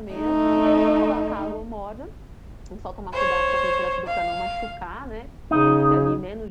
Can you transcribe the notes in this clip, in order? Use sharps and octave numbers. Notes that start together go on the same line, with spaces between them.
A3 D#4
C5 C#5
F5
C#3 D#4